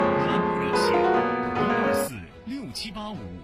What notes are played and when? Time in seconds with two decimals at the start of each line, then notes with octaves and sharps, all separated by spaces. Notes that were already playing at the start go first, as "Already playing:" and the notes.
Already playing: F#1 F2 F3 G#3 C#5
0.31 F2 F3 G#3
0.73 F#2 F3 G#3 B4
0.83 A#4
0.94 F4
1.04 F#4
1.14 B1 B2 A#3 B3
1.55 B1 A#2 G#3 B3
1.70 A#3
1.84 C#4